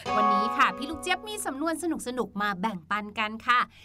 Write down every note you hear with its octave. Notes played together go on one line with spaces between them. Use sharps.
B3 G#4 C#5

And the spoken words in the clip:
วันนี้ค่ะ พี่ลูกเจี๊ยบมีสำนวนสนุกๆมาแบ่งปันกันค่ะ